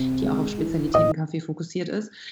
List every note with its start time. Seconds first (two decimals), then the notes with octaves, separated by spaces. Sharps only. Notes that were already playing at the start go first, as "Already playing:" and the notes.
Already playing: C3
0.22 G#3
0.58 E3
0.94 A2 D#5 D#6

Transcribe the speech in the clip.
die auch auf Spezialitätenkaffee fokussiert ist.